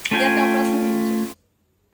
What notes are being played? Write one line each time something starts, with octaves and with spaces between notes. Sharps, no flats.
A3 C#4 F4 G5 G#5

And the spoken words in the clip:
e até o próximo vídeo.